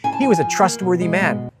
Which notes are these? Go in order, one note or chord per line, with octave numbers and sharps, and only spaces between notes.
C#3 G#5
A5
F3 G#5
F3
A#3
B2
G#3
B2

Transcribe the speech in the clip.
He was a trustworthy man.